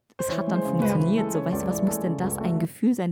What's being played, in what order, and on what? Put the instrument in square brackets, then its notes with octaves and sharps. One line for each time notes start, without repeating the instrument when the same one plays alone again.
[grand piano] C5
[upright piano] E3 [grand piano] C#5
[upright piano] G#3
[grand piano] C5
[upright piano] C#3
[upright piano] C#2 [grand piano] B4
[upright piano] E3
[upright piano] G#3 [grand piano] A4
[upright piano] C#3 [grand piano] C#5
[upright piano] C#2 [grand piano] D5
[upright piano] E3 [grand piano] D5
[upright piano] G#3 [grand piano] A4
[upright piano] C#3
C#2
[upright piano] A3 [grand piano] F#4